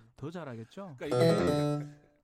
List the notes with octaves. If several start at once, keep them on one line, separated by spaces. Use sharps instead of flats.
B2
E3
G#2
F2
D3